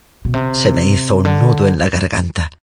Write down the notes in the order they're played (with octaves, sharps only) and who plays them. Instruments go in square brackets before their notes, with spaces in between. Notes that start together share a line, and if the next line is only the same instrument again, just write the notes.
[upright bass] B2
C3
D3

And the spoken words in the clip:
Se me hizo un nudo en la garganta.